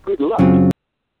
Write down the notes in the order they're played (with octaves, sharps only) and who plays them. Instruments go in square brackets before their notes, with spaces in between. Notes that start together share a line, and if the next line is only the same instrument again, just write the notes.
[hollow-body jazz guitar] F#2 C#3 F#3 C4 F4